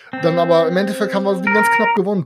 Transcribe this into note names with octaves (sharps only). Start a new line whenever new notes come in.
C4
A#4